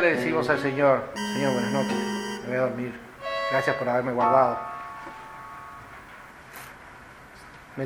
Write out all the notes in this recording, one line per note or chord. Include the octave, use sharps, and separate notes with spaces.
B2
C#4
G#3 A#5 B5 G6
A#3 F#4 G4
C#5 E5
F5 A5 C#6 D#6 E6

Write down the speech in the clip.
le decimos al Señor, Señor, buenas noches, me voy a dormir, gracias por haberme guardado. Me